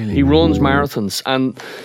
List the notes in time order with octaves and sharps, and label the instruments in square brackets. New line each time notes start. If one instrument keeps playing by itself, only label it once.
[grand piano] E2
D3 G3 B3